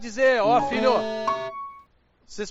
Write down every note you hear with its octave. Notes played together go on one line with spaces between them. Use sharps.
D3
C#5 G#5
A3 G4 E5
C#6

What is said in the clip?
dizer: Ó oh, filho, vocês